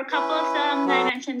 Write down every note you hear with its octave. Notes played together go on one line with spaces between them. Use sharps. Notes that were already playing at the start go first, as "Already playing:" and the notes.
C#4 E4 B4
F#3 B3 F#4 A4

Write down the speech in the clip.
a couple of them that I mentioned,